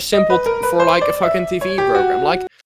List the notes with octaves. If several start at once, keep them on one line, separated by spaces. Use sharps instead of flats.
D#5
B4
A#4
B4
C5
D5
E5
C#5
G4
F#4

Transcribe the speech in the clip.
simple t- for like a fucking tv program. Like